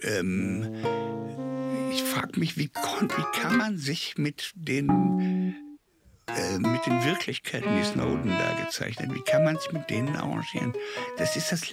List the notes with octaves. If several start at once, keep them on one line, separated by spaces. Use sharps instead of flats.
A2
C#3 A#4
C4
D4 F5 A#5
G4 G#4
F4 F#4 G#4 C#5
G#5 D6 D#6
A#3 E6
C4 G4 C5 D#6 C7
F#3 D4
A#2
E4
F4
G#3
E2
E4
F#5
G4
D#4
C#5
E4
G#3
E3
A#5
B3
G#4
B3
D#4